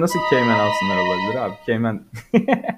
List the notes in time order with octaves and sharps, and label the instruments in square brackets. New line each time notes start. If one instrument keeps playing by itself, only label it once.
[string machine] D#5 A#5 B6 [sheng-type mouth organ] B5